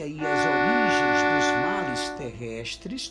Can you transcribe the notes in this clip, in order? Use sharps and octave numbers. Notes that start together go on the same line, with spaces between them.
D4 F#4